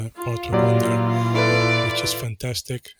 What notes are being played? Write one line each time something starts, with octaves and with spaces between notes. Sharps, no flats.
F4
A#2 E3 F#3 F4 G4 D5
E4 A4 B4 D5